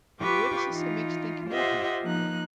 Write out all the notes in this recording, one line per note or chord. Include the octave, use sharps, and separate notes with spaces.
F4 G4 B4 G5 C#6 D6
E3 D#4 F4
F4 G4 C5 D#5 E5 F#5
F3 A#3 D#4 F#6